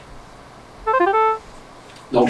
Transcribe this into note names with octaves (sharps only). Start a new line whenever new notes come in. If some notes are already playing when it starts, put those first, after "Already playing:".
A4
C5
F4
G4
A4